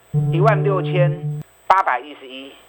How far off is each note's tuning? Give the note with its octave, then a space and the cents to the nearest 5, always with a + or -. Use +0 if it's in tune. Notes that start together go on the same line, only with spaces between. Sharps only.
D3 +20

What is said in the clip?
一万六千八百一十一，